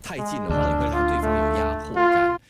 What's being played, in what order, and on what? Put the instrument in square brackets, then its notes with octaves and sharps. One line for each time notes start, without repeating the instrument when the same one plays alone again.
[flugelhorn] G#3
[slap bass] D2 [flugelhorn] D4
[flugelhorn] F4
A3
F4